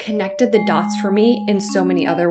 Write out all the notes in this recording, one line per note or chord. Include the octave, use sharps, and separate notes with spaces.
D5
G#3
C#4
G5